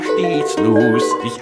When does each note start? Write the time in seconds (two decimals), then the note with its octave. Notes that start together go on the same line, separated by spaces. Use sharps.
0.06 G4 A4
0.24 F5
0.41 G4
0.47 A#4
0.58 G4 A4
0.76 D5
0.94 G4
1.11 A#4 C6